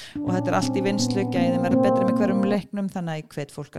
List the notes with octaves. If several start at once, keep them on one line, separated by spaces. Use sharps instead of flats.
D4
A#2 C#4
G3 C4
A#2 B3
A#3 C4
A#3 C4
A#3